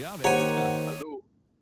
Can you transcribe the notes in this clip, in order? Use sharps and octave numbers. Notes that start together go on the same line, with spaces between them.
D#3 A#3 G4 C5 C#5 F#5 G#5 A#5